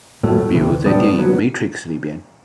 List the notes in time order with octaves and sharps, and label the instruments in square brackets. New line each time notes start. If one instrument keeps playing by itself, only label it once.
[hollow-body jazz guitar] A2 F#3 A3
D2 C3 E3
A2 G3 B3 D4
F#3 B3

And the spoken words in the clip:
比如在电影《Matrix》里边